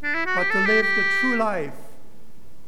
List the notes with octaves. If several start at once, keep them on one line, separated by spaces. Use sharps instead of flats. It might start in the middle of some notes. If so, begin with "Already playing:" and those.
D4
E4
F#4
G4
A4
G4
G4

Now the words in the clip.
but to live the true life